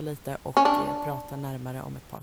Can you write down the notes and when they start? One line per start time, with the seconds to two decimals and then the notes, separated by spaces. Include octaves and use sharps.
0.57 C#4
0.65 D4